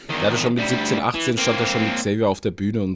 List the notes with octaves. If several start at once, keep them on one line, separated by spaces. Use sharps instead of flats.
E2 D#3
D2 G3
E3
A#3 C4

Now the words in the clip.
der hatte schon mit 17, 18 stand er schon mit Xavier auf der Bühne und